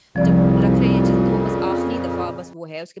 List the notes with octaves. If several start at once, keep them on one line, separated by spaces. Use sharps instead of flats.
C2 F2 A#2 C#3 F3 D5